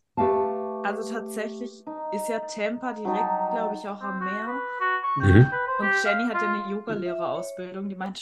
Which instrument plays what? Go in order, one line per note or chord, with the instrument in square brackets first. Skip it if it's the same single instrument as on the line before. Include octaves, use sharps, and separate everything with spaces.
[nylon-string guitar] A3 G4 B4 F5 A5
[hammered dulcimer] D#4
F#3 G3 D#4 A5
[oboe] C4
F#4
B4
F#4
C#6
G5
B4
C5
G4
F5
F4
[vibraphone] F4
E5
C#5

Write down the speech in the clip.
Also tatsächlich ist ja Tampa direkt, glaube ich, auch am Meer. Mhm. Und Jenny hat ja eine Yogalehrerausbildung. Die meinte